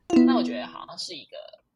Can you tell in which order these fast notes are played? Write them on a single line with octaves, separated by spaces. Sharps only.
F4 E4 B3